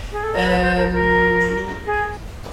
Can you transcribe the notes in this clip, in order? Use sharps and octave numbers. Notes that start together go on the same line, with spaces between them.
G#4
A4
A#4
B4
C5
A#4
A#4
G#4